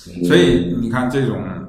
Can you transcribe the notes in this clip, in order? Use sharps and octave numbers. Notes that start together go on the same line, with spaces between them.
F2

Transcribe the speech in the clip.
所以你看这种